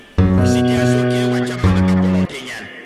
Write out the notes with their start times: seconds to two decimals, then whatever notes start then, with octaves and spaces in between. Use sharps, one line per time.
0.18 F#2
0.38 B2
0.77 B2
1.64 F#2